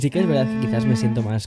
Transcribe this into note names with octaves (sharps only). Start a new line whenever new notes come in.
A3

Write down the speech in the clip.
sí que es verdad que quizás me siento más